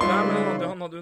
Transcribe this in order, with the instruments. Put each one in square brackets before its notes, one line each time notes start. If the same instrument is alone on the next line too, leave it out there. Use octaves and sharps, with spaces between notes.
[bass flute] G3 [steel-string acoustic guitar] D#4 F4 C#5 [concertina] B4 D5 E5 [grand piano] C6